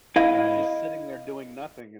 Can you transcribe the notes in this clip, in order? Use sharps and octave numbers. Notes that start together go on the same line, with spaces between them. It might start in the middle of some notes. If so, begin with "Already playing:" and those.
E4 D#5 F5